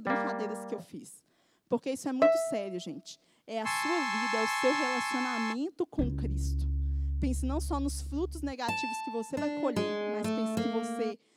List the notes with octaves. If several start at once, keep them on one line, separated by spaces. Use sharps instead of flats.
G3 A#3
E5
G#5 A5 C6 C#6 E6
C#2 E4
A5
D4
G#3
A3
A#3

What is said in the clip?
brincadeiras que eu fiz. Porque isso é muito sério, gente. É a sua vida, é o seu relacionamento com Cristo. Pense não só nos frutos negativos que você vai colher, mas pense que você